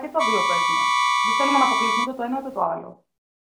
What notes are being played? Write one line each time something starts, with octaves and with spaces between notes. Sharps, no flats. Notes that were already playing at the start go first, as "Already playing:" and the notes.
B5 C#6 D6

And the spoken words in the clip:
και τα δύο παίζουν. Δεν θέλουμε να αποκλείσουμε ούτε το ένα ούτε το άλλο.